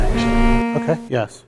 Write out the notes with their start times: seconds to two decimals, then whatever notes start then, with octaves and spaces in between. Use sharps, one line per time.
0.13 A#3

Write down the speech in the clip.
actually. Okay, yes.